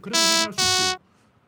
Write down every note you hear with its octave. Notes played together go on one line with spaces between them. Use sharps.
E4
F#4